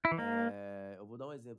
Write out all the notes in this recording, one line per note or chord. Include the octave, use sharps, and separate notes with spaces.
E4
E3
A#3